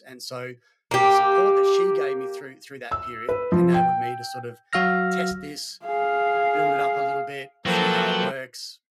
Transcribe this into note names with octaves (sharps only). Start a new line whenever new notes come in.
A#3 G4
E6
B4
F3
G5
F#3 F#4 F5 E6 F6 A#6
G#4 F5
F3 F#3 A#3 A4 B4 G5